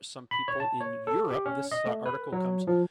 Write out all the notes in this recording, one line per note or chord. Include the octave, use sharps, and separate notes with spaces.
B5
C#5
A5
C#5
A4
G4
C#4
D#5
A3
B4
F#3
F3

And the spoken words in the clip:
some people in Europe. This uh, article comes